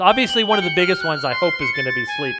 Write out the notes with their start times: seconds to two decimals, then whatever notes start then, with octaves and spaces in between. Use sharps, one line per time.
0.06 G5
0.28 F#7
0.49 G5
0.61 C#7
0.79 F6
1.00 F#6
1.15 F6
1.30 C6
1.60 C#7
1.74 A6
1.88 A6
2.07 G#5